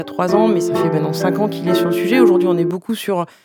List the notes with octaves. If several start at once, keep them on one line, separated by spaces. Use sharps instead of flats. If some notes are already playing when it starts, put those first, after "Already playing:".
Already playing: D4 G4 C#5 G5
F3 A3 A4 E5 A#5 C#6
A3
E3 G3 A#4 E5 A5 C#6
C#4 G4 D5
F3 A3 E4 A#4 C#5
D4 F4 A4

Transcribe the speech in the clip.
a trois ans, mais ça fait maintenant cinq ans qu'il est sur le sujet. Aujourd'hui, on est beaucoup sur